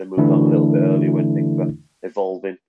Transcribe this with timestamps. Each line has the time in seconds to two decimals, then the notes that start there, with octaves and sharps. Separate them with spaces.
0.17 D3 E3 A3 D4 E4